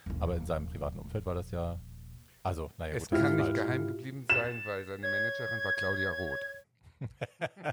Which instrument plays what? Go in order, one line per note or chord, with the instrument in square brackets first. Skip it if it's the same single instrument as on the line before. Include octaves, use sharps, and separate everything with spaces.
[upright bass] D#1 A#1
[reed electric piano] G#2 E4 F4 G4 F6
[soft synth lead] A6 [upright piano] E7
[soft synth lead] C#5 [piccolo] G#6